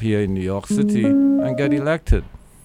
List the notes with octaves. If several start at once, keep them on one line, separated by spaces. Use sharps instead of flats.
G#3
C#4
D#5
D4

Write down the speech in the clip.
here in New York City and get elected,